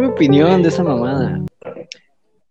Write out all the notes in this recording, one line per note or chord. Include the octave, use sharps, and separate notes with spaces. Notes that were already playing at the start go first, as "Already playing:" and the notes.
Already playing: E2 B2 F#3 B4 C5 D5
A4
F#2 D3 F#3 G4
A4
C5
D5
F#2 D3 F#3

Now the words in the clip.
mi opinión de esa mamada.